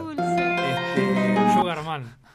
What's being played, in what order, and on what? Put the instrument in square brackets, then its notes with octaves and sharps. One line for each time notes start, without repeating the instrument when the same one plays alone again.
[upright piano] F3 [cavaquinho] F5
[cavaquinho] F4
C5
A#5
[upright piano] G3 [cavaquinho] C5
[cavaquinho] D#4
[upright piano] G#3 [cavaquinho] G#4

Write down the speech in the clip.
dulce. Este, Sugarman.